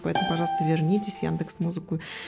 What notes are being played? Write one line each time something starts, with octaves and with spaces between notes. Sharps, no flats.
G5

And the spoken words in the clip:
Поэтому, пожалуйста, вернитесь в Яндекс Музыку